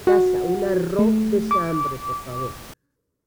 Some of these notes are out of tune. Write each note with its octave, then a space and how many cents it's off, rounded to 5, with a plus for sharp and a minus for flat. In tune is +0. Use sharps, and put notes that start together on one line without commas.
F#4 -15
A3 -15
D6 -20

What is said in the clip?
casa, una robe de chambre, por favor.